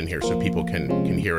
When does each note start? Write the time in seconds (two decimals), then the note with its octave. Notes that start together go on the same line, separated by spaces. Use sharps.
0.21 F3 A#3 F4
0.89 C3 F3 G#3 C#4 F4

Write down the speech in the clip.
in here so people can can hear